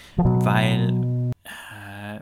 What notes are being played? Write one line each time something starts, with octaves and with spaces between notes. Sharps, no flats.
F3
B2 F#3